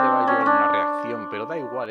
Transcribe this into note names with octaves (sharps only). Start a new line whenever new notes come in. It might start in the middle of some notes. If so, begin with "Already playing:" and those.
Already playing: C4 D4
C#4
C#4
D4